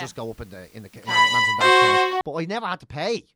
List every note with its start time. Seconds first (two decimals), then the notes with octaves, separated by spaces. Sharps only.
1.09 B5
1.60 F#4 C5